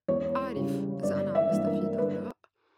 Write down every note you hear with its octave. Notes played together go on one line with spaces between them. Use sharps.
E2 C#5
C#3 G3
G1 D5
E5
G2 E3 A#3
A#4
G2 B4